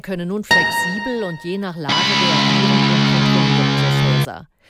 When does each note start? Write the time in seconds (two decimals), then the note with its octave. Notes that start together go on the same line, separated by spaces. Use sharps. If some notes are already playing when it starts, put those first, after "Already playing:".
0.51 A#5
1.89 C#2 B5